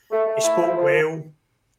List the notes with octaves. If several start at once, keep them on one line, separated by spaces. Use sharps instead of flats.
A3
A3
E4
F3
F3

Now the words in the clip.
he spoke well.